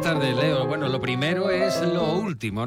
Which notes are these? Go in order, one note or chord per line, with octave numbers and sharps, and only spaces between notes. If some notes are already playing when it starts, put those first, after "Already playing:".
Already playing: D#3 C5 C#5
C4 A4
D#3 C5
G#4
F#3
F#4
F#3 C#5
D#5
C4
E5
E3
A3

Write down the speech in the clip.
tardes, Leo. Bueno, lo primero es lo último,